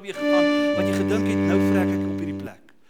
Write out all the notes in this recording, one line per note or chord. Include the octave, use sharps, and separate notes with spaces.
D4 D5
G2